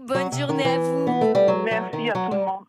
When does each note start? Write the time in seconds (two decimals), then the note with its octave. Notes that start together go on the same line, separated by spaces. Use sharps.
0.15 F#3
0.32 C3
0.49 D#3
0.65 E3
1.07 B3
1.21 A3
1.35 G3
1.48 F#3
1.71 F#3
1.93 D#3
2.15 F#3
2.31 G3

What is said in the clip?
Bonne journée à vous. Merci à tout le monde.